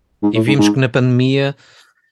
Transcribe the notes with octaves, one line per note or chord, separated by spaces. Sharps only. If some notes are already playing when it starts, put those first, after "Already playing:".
G#2
A2
G#2
G#2